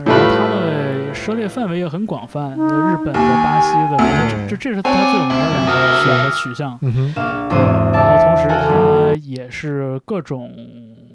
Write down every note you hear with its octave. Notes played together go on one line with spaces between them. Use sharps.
A2 G3 A3 F4 B4
D#4
D#2 G#5
D2
F2 C4 C#5 F#5 G#5 A5
D6 A6
D2 E4
F#2 C3
D#2 E4 F#4 A#4 D#6 F6
E6
A#1 A#2 F5 E7
G#1 E2 G#2 D4 C5 D#6
D5 E5 A5
F#4 A4 A#4 F5 F#5 G#5
F#1